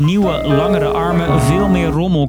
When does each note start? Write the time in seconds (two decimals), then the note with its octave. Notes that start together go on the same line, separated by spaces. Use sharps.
0.04 C6
0.24 D#5 E5 C7
0.49 G#4 A4 D#5 D6 G6
1.10 F#4 B4 D5 E5
1.27 C#2 A#3 D5 C#6
1.46 A#6